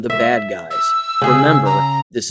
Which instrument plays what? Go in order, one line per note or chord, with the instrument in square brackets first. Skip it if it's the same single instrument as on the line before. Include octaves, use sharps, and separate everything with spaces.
[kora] E5
[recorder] E6
[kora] C#3 G#4
[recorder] A#5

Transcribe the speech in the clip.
the bad guys. Remember, this